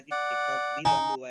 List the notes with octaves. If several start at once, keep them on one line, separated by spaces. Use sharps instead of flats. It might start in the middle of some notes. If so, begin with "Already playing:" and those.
D5 F#5
D#4 G#5